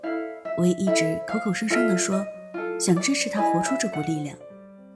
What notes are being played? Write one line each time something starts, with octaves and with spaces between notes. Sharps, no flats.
E4 A4 F5
E5
E4 A4 E5
F5
F4 A4 E5
D#5
F4 A4
D5
E4 G#4 B4 D#5
E5
F#5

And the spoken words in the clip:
我也一直口口声声地说，想支持他活出这股力量。